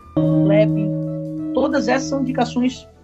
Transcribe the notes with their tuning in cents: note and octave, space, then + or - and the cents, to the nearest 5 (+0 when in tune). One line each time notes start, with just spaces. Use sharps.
D#3 +40 D#4 -5 C#5 +0